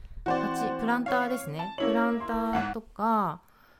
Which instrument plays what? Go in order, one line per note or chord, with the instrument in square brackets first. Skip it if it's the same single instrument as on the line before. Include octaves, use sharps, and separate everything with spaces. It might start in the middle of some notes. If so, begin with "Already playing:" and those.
[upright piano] E3 C4 [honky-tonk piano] F#4 C5 D5
[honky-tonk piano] C#5 F5
A5
[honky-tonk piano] A#3 E4 F#7 [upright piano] C#4 C#5
[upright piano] C6
[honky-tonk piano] B1 G#2 F#5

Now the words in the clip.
鉢プランターですね。プランターとか